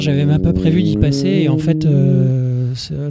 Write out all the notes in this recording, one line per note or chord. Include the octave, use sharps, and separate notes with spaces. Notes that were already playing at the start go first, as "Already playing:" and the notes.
Already playing: F#2
G#2
C#3
D#3
D#3
F#3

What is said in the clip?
J'avais même pas prévu d'y passer. Et en fait, euh,